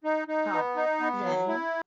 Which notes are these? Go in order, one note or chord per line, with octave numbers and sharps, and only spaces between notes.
D#4
D#4
B3
D#4
B3
F#3
E4